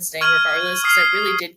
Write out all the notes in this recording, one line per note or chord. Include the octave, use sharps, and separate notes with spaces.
C#6 F6 G#6 D#7 F#7
D#6 F6 C7